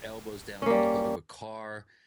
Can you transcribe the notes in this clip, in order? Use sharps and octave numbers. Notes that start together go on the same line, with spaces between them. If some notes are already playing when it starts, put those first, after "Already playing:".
G3 A#3 C#4